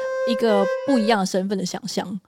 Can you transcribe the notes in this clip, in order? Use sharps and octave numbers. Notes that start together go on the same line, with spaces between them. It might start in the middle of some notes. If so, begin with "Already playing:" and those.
Already playing: C5
B4
C5
C#5